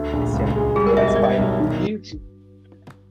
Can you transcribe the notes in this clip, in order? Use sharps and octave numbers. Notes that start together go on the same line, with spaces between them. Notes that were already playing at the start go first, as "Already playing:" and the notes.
Already playing: D2 A3
A#1
C#2
G#3
G3 G#4
A#4
B1 E5
D#5
G3 D5
D#5
B1
D#3